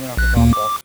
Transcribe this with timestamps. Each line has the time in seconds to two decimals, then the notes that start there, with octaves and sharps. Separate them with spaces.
0.17 A#1 F#6
0.36 D2 A#2 A#3
0.53 D6